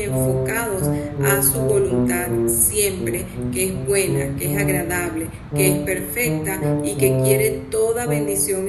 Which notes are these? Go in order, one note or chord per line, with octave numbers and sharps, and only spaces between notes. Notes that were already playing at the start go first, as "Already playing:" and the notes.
C3
D3
C#3
C3
B2
A#2
A#2
B2
C3
C#3
D3
D3
D#3
D3
C3
D3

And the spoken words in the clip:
enfocados a su voluntad siempre, que es buena, que es agradable, que es perfecta y que quiere toda bendición